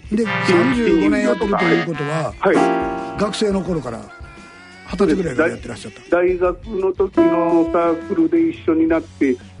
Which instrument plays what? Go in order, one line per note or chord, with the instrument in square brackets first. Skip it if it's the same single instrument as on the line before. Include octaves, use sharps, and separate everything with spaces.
[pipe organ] A#2 C#3 F3 G3 G4
D#4
E4
A#3 B3 G#4 C#5 D#5 F5
D3
[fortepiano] F3 A#3 C#4 E4 F4 G4
E4